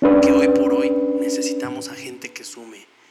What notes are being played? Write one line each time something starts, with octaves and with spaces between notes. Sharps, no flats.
C#4 D4 B4